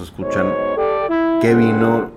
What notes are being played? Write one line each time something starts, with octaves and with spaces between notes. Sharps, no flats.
G#2 B2 C5 C#5
G4 A4 D5
E4
C2 G2 C#3 A3 C4 F#5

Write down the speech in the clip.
escuchan, qué vino